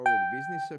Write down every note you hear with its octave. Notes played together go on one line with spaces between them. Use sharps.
G5